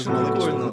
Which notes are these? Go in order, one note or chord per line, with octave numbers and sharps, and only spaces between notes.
A2 F#3 B3 F#4 A4